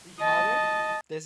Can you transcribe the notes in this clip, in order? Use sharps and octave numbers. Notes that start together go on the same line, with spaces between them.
D#5 A5